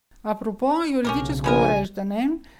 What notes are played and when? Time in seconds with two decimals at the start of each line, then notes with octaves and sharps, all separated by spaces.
1.05 B1 C#3 C#4 G4 A#4
1.44 A#1 F3 B3 A#4 G#5